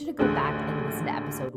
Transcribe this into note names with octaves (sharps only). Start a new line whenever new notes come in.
A1 D2 D3 G#3 F#6